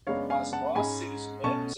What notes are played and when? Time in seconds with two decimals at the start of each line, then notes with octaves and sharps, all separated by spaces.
0.07 F#2 C#3 G#3 B3 D4 C#5 F5
0.30 F5 G#5
0.53 F#5 A5
0.75 G#2 G#3 C#4 G#5 B5
1.44 B2 A3 C#4 A5 C#6